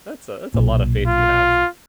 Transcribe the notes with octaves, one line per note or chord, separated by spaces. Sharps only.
B1 A#2
F4